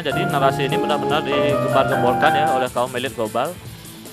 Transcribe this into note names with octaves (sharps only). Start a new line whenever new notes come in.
D2 D3 F3 B3 D#4 F5 F6
G#4 G#5
D3 G#3 D4 F4 G#4 G#5
G#4 G#5
C2 B2 B3 D#4 D5 D6
D#5 D#6
F5 F6
G#2 F3 B3 G5 G6
G5 G6